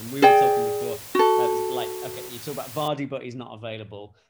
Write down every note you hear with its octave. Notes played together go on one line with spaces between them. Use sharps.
G#4 D5 G5
F#4 A4